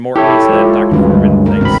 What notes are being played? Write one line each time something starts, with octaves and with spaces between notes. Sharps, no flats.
E4 G4 A4 C#5
G#3 F4
D2 G2 D#3 G#3 C#4
A#4
G#1 C3 C4 B5